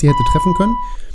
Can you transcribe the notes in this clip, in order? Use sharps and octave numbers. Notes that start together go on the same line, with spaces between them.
B5